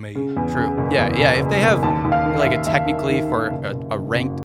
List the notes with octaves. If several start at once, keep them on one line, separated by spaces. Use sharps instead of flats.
C#3
E2
C#3
F#1
E2
F#1
F#1
F#1
D#2 A5
D#2
F5
D#3
E5
D#2
D#2 E5
D#3
D#3
D#3
F#1
F#1
F#1
F#1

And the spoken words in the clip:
made. True. Yeah, yeah. If they have like a technically for a, a ranked